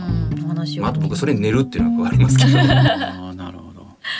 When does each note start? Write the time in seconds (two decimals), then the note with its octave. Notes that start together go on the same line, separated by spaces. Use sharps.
0.08 A1
0.31 D3
0.87 D#3
1.10 F3
1.53 B3
1.79 A#3
2.12 B1
2.28 C3
2.70 C3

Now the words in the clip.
話を、まあ、あと僕それに寝るっていうのは加わりますけど。ああなるほど。